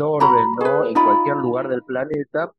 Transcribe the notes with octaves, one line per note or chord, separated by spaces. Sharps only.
F#4 A#5 B5
G#4 B4
D#4 F4 B5